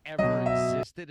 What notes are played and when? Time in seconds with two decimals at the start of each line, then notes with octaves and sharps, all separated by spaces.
0.18 B2 F#3 D#5
0.46 E5